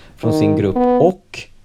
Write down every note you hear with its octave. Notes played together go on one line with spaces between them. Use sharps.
D#3
B3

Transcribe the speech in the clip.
från sin grupp och